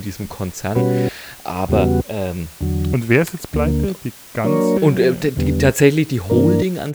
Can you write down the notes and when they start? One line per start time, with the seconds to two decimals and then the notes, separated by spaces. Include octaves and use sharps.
0.75 B2 G3 C#4 F#4 B4
1.69 E2 C#3 G3 B3 F#4
2.61 E2 D3 F#3
3.53 D2 D3 A#3
4.44 F#3 A#3 D4 A#4 C#5
5.37 E2 D3 G3 B3
6.30 G2 E3 A#3 D4 A#4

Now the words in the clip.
diesem Konzern. Aber ähm, und wer ist jetzt pleite? Die ganze. Und äh, tatsächlich die Holding an